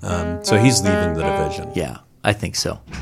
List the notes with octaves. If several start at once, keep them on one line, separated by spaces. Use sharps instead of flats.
G#3
G3
G#3
G3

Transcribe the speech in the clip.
Um, so he's leaving the division. Yeah, I think so.